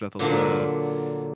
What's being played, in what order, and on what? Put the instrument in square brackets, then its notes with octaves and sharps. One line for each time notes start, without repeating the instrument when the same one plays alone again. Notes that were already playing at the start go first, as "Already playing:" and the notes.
[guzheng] A#2 D3 F#3 A#3 D4